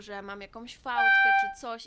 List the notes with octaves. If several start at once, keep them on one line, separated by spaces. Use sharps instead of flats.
G5